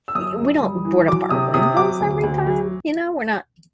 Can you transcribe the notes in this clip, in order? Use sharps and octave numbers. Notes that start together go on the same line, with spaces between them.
E6
F#2 D#6
F#2
G3
E3
F#3 D6
C3 D#6
C3 D#6
F#3 D6
D2
D2
F#3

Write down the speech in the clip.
we don't board up our windows every time you know we're not